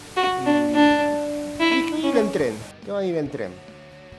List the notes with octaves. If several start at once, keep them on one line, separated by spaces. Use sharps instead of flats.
F#4
D4
D4
E4
C#4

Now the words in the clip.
y dije, voy a ir en tren, que voy a ir en tren.